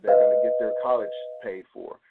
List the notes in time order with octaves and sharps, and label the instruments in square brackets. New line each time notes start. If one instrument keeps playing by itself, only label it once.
[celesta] B4 C5 D#5 F5